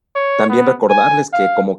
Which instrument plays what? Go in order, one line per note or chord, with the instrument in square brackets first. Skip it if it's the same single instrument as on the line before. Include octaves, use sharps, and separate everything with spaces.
[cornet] C#5
B3
G#5
F5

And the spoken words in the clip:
También recordarles que como